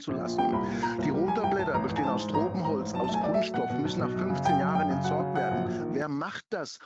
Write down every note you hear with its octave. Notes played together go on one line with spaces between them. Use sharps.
A#1
A#2
G3 G5
C2 B5
A#2
A#2 A#5
C2
G3
G3 G#5
C2 G5
C2 A5
A1 A#5
A1
G#5
G#2 A5
G#2
A1 A#5
A1
G#2 A#5
A1
B1 A5
A5
A3 G#5
A3 D5
E5
F#3
B2 F#5
B2
B1
B2
F#2
C#3
F#2 G5
F#2
F#2 G5
C#3
F#3 F#5
C#3
F#3 F#5
A#1
A#1
D#3